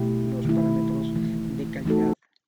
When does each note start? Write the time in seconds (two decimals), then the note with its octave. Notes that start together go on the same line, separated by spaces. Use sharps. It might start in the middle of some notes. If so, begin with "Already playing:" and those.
Already playing: B2 A3 E4 G4
0.45 D#3 A3 E4
1.15 E3 A3 E4
1.85 E3 A3 D#4 F#4 A4